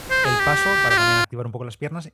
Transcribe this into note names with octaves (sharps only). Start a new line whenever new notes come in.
C5
G#4
G4
G4
F4